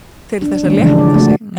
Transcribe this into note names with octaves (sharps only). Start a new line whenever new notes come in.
D4
D#3 G3 A3 C#4 D4
C#3 E3 F3 G#3 D4
D5
A3 C4 F#4